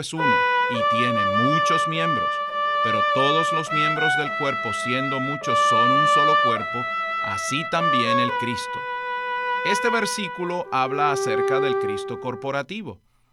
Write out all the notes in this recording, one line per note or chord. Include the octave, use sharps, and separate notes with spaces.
B4
D5
D5
D5
E5
F#5
E5
D5
E5
D5
C#5
B4
G4